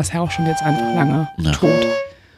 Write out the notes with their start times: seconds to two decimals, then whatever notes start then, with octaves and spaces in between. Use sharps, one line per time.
0.32 G5
0.76 A#2
1.63 A#2 C#5